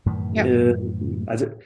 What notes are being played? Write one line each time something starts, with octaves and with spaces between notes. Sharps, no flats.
F#2 A2 D#3 E3